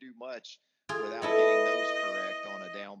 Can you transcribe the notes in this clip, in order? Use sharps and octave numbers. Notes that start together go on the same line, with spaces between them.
F4 G#4
B3 E4 A4 D#5